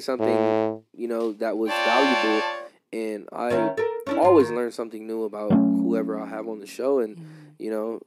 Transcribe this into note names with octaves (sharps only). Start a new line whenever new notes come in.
A2
F4 C#5 D5 G5 A5
D#3 C#4 E4
A4 A#4
C#4 D4 E4
G#2 F4
D#3
F#3 A3 C#4